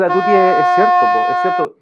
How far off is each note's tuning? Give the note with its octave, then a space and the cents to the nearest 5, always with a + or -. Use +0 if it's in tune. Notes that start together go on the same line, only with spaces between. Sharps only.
F4 +45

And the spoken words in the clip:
la Tuti es, cierto, es cierto,